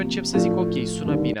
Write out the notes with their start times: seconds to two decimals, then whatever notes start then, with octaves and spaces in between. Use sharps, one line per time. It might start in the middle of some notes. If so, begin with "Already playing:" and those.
Already playing: C3 F3 A#3
0.33 A2 F3 A3 D4
1.05 D#2 D3 G3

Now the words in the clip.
încep să zic, ok, sună bine